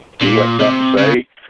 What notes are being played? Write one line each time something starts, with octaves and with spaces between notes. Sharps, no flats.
A#2
C3
C#3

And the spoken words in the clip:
if you got something to say,